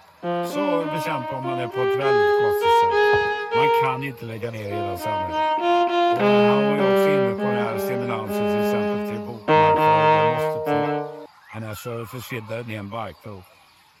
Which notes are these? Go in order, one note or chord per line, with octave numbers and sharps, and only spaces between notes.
F3
D4
D#4
F4
G4
G#4
A#4
G#4
A#4
F4
D#4
D#4
F4
F4
G#3
G3
G#3
G3
G#3
D#3
D#3
D3